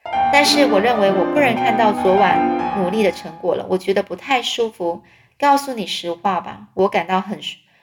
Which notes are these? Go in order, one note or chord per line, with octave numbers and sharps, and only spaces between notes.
F5
D#2 G5
G5
D3 G#3 D4
F5
D5
D#2 D#5
D5
D3 F3 C4
C5
B2 F5
G5
B3 D#4
D#2 G#5
G5
F5
D3 F3 B3 G5
D#2 G#5